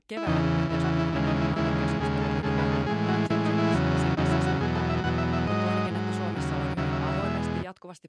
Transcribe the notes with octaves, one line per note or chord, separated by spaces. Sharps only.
E4
E2 C#3 E3 D#4
E2 C#3 E3 E4
F#4
E4
D#2 C#3 E3 G#3 E4
D#4
E4
D#2 C#3 E3 G#3 E4
D#2 C#3 G#3 G#4
A4
D#2 C#3 G#3 A4
B4
A4
A2 E3 G#3 G#4
F#4
A2 E3 G#3 E4
D#4
E4
E2 C#3 F#3
E2 C#3 F#3 D#4
E4
F#4
E2 B2 F#3 G#4
A4
E5
E2 B2 F#3 F#5
E5
E5
G#2 F#3 D#5
G#2 F#3
D#2 C#3 F#3
D#2 C#3 F#3 E5
E5
E5
E2 B2 G#3